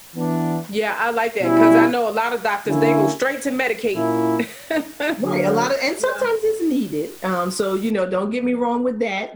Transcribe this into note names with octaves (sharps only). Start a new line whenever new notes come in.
E3 B3 D4
B2 G3 C#4 E4
D3 A#3 C#4 E4
A#2 A#3 C#4 E4
D3 F#3 A#3